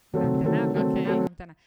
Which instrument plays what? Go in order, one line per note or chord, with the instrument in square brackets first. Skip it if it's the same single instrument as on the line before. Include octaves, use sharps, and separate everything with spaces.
[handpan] D#3 [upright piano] F#3 A3 C4
[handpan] C3
D3
[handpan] D#3 [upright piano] F#3 A3 C4
[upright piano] F#3 A3 C4
F#3 A3 C4